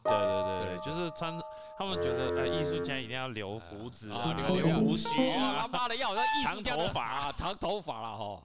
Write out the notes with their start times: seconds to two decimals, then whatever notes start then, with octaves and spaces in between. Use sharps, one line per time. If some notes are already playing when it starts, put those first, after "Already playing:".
0.05 D#5 A5 D6
1.87 F2
4.25 E2
4.49 F#3
4.64 E3
4.77 A3
5.05 A#4
5.18 C4
6.16 A5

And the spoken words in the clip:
对对对对，就是穿他们觉得呃，艺术家一定要留胡子啊，留留胡须啊，他妈的要长头发啊，长头发了哈。